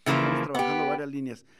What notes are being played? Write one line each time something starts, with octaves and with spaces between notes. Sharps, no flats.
C#3 E3 F3 A3 A#3
B3 G4